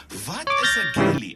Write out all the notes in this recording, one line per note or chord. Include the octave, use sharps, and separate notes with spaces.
C#5 D6
F6 G6 A6 A#6
G#2 C#3 E3 G3